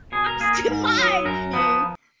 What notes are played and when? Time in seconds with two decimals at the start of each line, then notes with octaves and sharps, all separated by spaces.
0.12 B2 G#4
0.26 A#4
0.40 A#3 G#4
0.54 A#4
0.68 G#2
0.97 F#3 B3
1.25 F#2 A#4
1.53 F3 B3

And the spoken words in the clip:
Tiny.